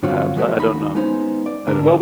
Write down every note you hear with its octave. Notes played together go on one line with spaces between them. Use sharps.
G2 D3 F#3 C4 F4 F#4
E3 G#3 A3 F#4 A#4 C5
D#2 D#4 F#4 B5
G#3 B3 C#4 D#4 G4 C5
D5
D2 G#2 D3 D4 A#4 D5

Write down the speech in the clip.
Perhaps I, I, don't know. I don't well, know.